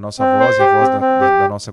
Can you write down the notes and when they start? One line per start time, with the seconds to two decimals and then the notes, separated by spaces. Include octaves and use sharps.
0.19 C4
0.40 C5
0.60 G4
0.81 C4
1.01 C4
1.21 G4